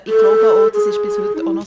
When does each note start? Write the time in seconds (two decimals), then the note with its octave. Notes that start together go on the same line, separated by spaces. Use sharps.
0.09 A4
0.74 G#4
1.35 D#4
1.40 E4